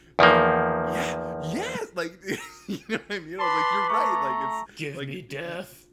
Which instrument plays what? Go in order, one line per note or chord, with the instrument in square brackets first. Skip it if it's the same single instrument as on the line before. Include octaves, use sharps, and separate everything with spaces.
[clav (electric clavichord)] E2 D#3 F3 A#3
[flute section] B4 D6 [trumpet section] A5 B5 C6
[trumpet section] A3 A#5 [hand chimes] A5 C#6